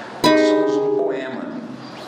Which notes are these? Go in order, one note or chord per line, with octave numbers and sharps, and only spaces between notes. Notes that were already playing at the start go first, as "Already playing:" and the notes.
D#4 G4 G#4 B5